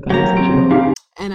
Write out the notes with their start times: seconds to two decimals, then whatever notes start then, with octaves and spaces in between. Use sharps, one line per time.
0.10 F#3 A#3 C#4 G4 A#5
0.37 C4 D7
0.54 C#3 F3
0.71 C#3 D#4 G4 F5